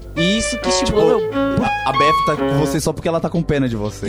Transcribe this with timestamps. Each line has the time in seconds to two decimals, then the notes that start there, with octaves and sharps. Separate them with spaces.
0.16 D5
0.61 F#3
0.91 A4
1.31 C#4
1.62 G#5
1.94 C#6
2.36 C#3